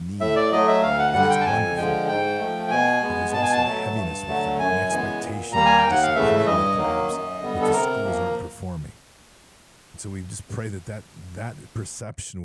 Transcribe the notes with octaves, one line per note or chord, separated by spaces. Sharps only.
A2 E5
D5
F#3 A3 D#5
E5
D2 F5
F#5
D3 G3 F#5
G5
A5
F2 G#5
D3 F3 G#3 G5
G#2 G5
F3 A3
G5
B2 G#5
G#3 B3
B2 A5
G#5
A5
F#3 A3
G2
D3 F#3 A3
F#2 G#5
C#3 E3 G#3 B3 G#5
A#2
G3 A#3 A#5
G#5
G5
D#2
F#5
F5
C#3 E3 A3 E5
E5
G2 D#5
D#3 F#3 A#3
F#2
D3 G3 B3
A4
C3 A#4
F3 A#3